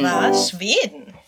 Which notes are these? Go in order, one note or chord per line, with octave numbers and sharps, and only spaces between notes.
C3 G3 B3 D4 G4